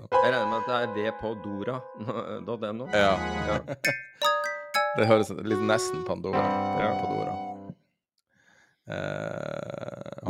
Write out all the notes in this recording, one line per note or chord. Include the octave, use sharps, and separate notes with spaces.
B4 C5 G#5 B5
D#2 F3 G#3 G#4 F#5 B5
G6 A6 C7 C#7 D#7
D5 A#5 D#6 G#6
G6 B6
D5 G#5 E6 G#6 C#7
G5
F#4
G2 G3 C4 F#5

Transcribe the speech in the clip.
dem. Jeg regner med at det er vedpådora.no? Ja. ja. det høres litt nesten Pandora. Ja. Pandora. Eh,